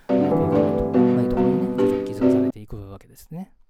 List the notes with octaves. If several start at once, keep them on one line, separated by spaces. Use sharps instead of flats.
C3 G3 C4 F#4 B4 D5
D3
E3
G2
A3 D4 A4 D5
B2 G3 B3 F#4
G3 C4 F#4
B3 D4 G4 B4
C3 C4 F#4 B4 D5